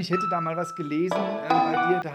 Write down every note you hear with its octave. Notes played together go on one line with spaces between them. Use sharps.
E6
A3 E4 D5
B3 E4 G5
F#5 D6